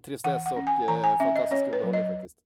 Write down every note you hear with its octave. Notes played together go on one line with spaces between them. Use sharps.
E3 F#5
F#5
C#4
G#5
E3 A#5
G#5
C#4 E5
D#5
C#4 C#5
B4
F#3
D#5